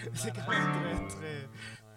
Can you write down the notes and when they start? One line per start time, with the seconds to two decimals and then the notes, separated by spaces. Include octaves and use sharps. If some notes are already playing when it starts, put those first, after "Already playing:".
Already playing: A#2
0.47 D3 F#3 A3 C4 D#4
0.89 G2
1.29 A2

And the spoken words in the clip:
c'est quand même très, très, Ouais.